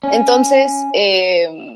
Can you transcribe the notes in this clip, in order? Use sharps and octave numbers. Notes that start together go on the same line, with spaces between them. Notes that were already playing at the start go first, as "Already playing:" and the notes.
C#4